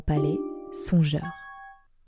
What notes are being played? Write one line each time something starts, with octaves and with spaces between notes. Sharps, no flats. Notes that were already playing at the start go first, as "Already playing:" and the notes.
D4 D#4 F4 G4 D6
G5 C#6 G#6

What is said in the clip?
palais, songeur.